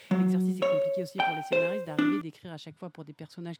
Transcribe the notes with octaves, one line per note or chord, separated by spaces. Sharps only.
F#3
C#5
G5
C5
D4